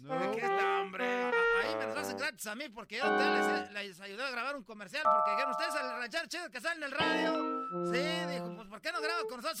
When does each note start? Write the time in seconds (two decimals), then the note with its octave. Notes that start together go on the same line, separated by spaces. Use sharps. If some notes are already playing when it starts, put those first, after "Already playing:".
0.10 C4
0.42 G4
1.00 B3
1.32 A#4
1.63 A2
1.95 G2
3.02 F#2 G#3 D#4 C#5 F#5 G5
5.05 D#5 F5 A5 D6 E6
7.00 F#3 C4 D#4 A4 A#4 D#5
7.35 E6
7.72 F3
8.95 A4